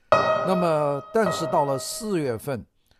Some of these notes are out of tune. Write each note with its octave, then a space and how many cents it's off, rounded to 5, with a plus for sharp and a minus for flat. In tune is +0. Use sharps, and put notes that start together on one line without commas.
D#5 +20
D#5 +25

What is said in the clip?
那么，但是到了四月份，